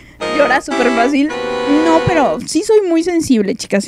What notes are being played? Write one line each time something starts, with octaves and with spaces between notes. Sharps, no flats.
G#2 F3 A#4 D#5
C#4 E4 G4
D#2 B3 C4 F#4 G4 B4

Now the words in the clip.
llora súper fácil. No, pero sí soy muy sensible, chicas.